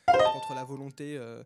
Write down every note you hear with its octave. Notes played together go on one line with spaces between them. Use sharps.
F5
C5
D#5
A5